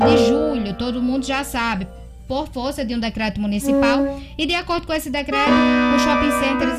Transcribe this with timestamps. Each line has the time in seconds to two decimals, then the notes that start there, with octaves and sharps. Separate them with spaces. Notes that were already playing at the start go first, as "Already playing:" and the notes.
0.01 A#3 A#4 C5 D5 E5 G5
3.61 C#4
5.32 G#4
5.47 B3 D#4 D5
6.60 E4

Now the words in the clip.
de julho. Todo mundo já sabe por força de um decreto municipal. E de acordo com esse decreto, os shopping centers